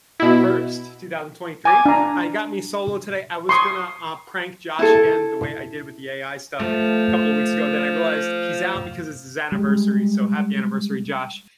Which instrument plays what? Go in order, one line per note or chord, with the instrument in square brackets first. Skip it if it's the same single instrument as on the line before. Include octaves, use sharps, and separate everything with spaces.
[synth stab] B2 E4
[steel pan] G#5 D6
D4 A#5
C6 C#6 D#6
[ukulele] E4 A4
[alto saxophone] F3 [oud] A3
[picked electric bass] G3 G#3